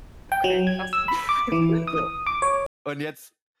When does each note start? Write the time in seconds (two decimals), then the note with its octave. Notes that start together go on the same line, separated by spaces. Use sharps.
0.32 G5
0.44 F#3
0.67 G#6
0.93 E6
1.08 B5
1.29 D6
1.52 E3
1.87 D#6
2.26 D6
2.42 C#5